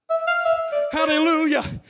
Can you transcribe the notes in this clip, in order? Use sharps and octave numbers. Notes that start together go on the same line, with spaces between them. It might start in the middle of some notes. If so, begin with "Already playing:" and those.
E5
F5
E5
D5
C#5
C#5